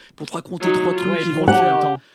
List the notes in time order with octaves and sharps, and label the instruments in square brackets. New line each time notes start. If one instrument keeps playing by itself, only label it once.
[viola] F#3 D#4
F4
[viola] G4 [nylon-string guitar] F#5